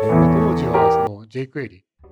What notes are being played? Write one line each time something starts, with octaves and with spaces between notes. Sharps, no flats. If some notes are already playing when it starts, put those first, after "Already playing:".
Already playing: A4 C#5
E2 E3
G4 A#4